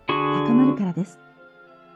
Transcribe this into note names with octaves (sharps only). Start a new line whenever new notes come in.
D3 F#4 G#4